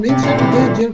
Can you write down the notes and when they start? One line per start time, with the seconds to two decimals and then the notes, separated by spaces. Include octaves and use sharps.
0.09 C3
0.23 A#2 D3
0.38 C3 E3
0.53 A#2 D3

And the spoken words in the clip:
nem dizer que ganha dinheiro